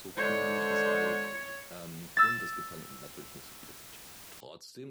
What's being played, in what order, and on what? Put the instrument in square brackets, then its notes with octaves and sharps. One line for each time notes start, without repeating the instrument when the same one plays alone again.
[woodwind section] D3 G#3 C5 [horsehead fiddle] C#5
[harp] E6 A6